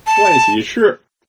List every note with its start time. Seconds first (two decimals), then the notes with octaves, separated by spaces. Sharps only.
0.07 A5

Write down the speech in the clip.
盥洗室，